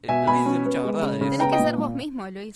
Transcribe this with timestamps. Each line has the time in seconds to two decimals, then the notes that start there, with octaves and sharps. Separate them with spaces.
0.08 B2 E5 G#5
0.27 B2 G#5 B5
0.46 C#4
0.66 B3
0.84 G#3
1.03 C#3
1.21 C#3
1.40 B3 G5 A#5
1.52 D#5 G5
1.59 A#2
1.78 A#2